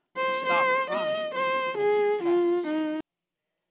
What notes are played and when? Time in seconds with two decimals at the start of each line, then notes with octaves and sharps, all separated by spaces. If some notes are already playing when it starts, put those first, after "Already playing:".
0.17 C5
0.46 C5
0.91 D#5
1.35 C5
1.79 G#4
2.23 F4
2.67 D#4